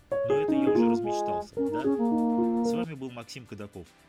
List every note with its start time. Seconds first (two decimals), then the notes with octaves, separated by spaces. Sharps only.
0.12 C#5
0.30 G#4
0.48 C#4 D#4
0.67 G#4
0.75 A#3 F4
1.02 G#3
1.57 C#4 A#4
1.70 D#4
1.84 C#4 G#4
1.97 A#3
2.11 D#4
2.38 F4
2.65 A#4